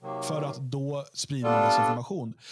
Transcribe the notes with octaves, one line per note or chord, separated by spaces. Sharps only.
C3 D#3 F#3 A#3
G3 B3 D4 F4 A4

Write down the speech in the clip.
För att då sprider man desinformation.